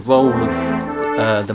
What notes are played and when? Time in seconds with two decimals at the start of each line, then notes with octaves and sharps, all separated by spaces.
0.10 E2 A3 C4
0.80 D4 A4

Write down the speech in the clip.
role of uh, the